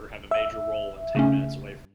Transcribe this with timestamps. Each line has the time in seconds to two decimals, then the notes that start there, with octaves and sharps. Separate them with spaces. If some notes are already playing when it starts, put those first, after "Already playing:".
0.31 E5
1.15 C#3 A3 C#4